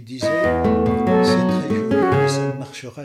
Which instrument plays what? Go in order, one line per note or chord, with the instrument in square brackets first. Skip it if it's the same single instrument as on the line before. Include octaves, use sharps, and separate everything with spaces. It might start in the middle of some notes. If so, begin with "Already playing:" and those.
[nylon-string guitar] E4 [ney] D#5
[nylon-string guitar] E2
A3
B2
[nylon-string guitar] F#3 [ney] A4
[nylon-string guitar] F#3
D#4
A3
[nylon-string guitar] C#4 [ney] G#4
[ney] F#4
[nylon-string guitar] C#3 [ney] G#4